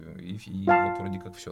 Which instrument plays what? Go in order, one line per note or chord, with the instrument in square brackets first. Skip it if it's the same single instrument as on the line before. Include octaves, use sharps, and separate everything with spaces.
[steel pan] F4 F5 A5